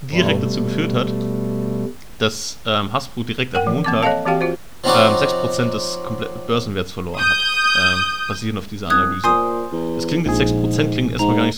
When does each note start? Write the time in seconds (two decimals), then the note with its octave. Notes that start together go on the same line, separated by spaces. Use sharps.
0.18 B2 G3 A3
3.55 A#4 F#5 G5
3.67 E3 F3
3.84 A#3 C4 D6
4.03 A4 C#5 D#5 F5 A5
4.26 E3 C4 F#4 G4 F5 G5
4.41 F4 F#4 C5
4.84 F3 F#3 C4 D#4 F#4 D5
7.18 D#6 G6
8.90 C2 D#6 F#6 G#6
9.24 A#2 C5 G#5 C6 D#6
9.72 E2
10.26 A#1 G#2 G#4
11.19 G#2 A#5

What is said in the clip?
direkt wow. dazu geführt hat, dass ähm, Hasbro direkt am Montag ähm, 6% des kompletten Börsenwerts verloren hat, ähm, basierend auf dieser Analyse. Das klingt jetzt 6%, klingt erstmal gar nicht